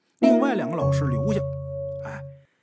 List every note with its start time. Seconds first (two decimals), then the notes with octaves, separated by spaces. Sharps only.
0.22 A#3 D#4 F4 A#4 E5 A#5
0.81 F2 C#3 C#5